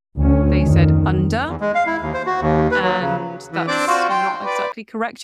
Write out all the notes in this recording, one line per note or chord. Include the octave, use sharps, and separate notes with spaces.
D2 D3 C#4
F2 D#3
E2
G#3
F5
E4
D#2
C5
F#4
D#2
B4
F#3
C#3
E3
C4 D4 D5
F4 F#4 C5
G5 C6
B4 D5